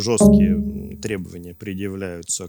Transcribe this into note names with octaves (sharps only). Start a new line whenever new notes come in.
D2 G3 G#3